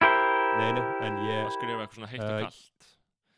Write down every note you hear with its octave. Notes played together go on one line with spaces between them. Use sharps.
E4 G4 A#4 C5